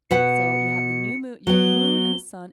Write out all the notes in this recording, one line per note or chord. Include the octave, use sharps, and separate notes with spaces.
B2 B4 F#5 C#7
F#3 B3 G7